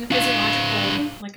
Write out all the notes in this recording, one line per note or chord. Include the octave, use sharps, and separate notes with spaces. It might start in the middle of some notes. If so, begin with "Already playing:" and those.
D4 F5